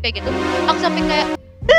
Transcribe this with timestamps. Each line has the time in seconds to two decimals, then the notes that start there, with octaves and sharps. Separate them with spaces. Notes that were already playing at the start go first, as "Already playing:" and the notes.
0.11 G3 D#4 F4 F#4 C5
0.62 F#3 D#4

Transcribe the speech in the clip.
kayak gitu. Aku sampai kayak